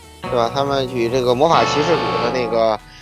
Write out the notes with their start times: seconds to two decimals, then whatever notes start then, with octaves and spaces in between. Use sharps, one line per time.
0.24 B2 F#3
1.54 B2 D3 F3 C#4 F#4 A4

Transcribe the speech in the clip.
对吧？他们与这个魔法骑士组的那个